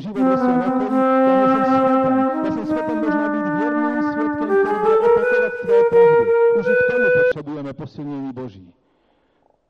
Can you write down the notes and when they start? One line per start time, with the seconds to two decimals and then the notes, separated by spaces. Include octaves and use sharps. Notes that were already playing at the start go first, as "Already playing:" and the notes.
0.16 C4
0.39 B3
0.63 C4
0.88 C4
2.32 D#4
2.62 D4
2.67 D#4
3.04 D4
4.48 G4
4.65 G#4
4.84 A4
5.01 A#4
5.20 B4
5.67 A#4
5.91 A#4
6.27 A#4
6.63 B4